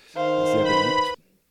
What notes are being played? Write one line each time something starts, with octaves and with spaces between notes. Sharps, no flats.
D#3 C5 F5
B4 B5